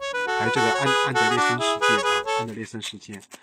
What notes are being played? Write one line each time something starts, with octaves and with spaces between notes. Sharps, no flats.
C#5
B4
F#4 A4
B4
F#4 A4
C#5
G#4 B4
F#4 A4
G#4
D4 F#4
E4 G#4
G#4 B4
C#5
G#4 B4
A4 C#5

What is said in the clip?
还有这个安安德烈森事件啊，安德烈森事件，